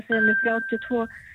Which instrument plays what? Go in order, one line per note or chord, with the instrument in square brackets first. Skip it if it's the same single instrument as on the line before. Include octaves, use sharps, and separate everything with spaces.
[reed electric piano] G6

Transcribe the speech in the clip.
að segja með 32